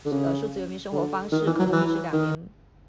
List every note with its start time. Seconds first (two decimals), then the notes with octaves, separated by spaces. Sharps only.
0.06 D3
0.12 C#3
0.92 D3
1.32 D#3
1.46 E3
1.59 F#3
1.72 E3
2.13 D#3